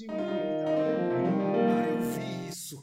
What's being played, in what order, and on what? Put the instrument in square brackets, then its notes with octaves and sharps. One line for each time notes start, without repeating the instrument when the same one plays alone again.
[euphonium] G3 [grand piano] D#4
[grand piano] F4
D#4
[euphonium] D#3
[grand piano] D#4
C4
A#3
[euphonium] F3
[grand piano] C3
[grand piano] D#3 [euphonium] G3
[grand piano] F3
[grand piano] G3 [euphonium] A#3
[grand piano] F3
[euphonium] A#3
C3